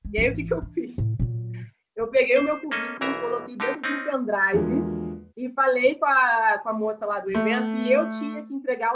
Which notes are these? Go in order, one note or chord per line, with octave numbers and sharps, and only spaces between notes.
G#3
G#1 E3
D4
A2
A#2 F#3
C5
A#3 C#4 A4 D#5
B1 E3 A#4 E5
D3 D#4 G4
C4 C#4 D#4
E2 D3 F3 F#3 G#3 A#3
A3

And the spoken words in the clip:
E aí o que, que eu fiz? Eu peguei o meu currículo, coloquei dentro de um pendrive e falei com a, com a moça lá do evento que eu tinha que entregar